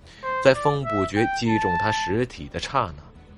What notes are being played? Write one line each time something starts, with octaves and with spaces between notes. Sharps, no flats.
C5
D5
E5
G5
A5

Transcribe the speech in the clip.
在风不觉击中他实体的刹那，